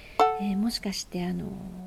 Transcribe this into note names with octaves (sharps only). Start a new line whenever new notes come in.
A4 F#5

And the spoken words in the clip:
えー、もしかしてあの